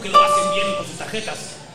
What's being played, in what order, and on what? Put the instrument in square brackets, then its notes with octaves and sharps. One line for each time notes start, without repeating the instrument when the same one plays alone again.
[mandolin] D5 D6